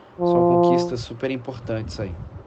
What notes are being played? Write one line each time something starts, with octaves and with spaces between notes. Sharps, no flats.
F3